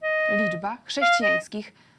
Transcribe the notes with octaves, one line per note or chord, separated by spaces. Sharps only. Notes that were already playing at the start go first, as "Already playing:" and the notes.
D#5
F5
D#5